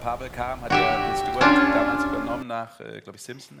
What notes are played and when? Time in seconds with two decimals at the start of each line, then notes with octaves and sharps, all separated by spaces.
0.70 F#4 G4 E5
1.41 C#4 D4 F4